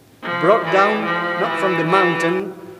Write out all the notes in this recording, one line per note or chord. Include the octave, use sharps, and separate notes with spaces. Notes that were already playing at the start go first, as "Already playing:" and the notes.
F3
E3
F3
E3
E3